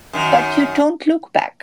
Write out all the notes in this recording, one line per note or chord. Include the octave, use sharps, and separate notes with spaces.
F#2 D#3